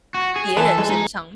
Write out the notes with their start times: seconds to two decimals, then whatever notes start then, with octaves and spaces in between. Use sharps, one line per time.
0.15 F#4
0.36 G#4
0.57 E3 A4
0.78 G#3
0.90 D#4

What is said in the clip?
别人身上。